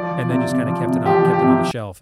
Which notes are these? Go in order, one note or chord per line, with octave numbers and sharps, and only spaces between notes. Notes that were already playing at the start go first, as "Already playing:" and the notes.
Already playing: F3 D5
F3
C3
C3
F3
C3
F3 G4
F3
G4
C3